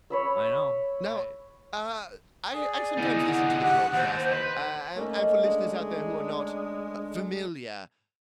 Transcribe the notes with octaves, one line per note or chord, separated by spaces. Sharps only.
C#5 B5 E6
G#4 D5
D3 B3 D#4 E4
F#5
G4 F#5
D#2 C5
B4 D#5 C6
A3 A#3 C#4 D#4
G#3 D4